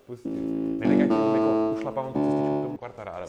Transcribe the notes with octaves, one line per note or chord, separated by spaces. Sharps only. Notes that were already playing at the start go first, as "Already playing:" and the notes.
A1
G1
A2
D2